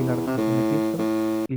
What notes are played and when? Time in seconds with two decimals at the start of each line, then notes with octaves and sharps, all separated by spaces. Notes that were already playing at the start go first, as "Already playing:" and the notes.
Already playing: E2
0.27 C3
0.38 A2
0.99 A2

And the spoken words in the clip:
y la resurrección de Cristo y